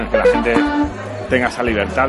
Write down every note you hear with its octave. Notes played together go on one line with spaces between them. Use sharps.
C#5
B4
D4
D4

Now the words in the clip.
el que la gente tenga esa libertad